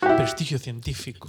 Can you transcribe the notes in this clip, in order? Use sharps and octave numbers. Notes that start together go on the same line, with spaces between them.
E4 F#4 G4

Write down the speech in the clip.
prestigio científico.